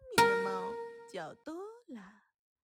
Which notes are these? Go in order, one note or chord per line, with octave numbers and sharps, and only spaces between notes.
A#4